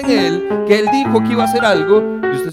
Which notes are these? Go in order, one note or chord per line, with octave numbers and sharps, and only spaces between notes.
C#4
G4
G#3
G#5
A2
G5
F6
G4
A3
F#4